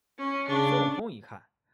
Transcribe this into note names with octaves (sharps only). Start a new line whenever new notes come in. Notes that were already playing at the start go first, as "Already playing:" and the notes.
C#4
C#3 D4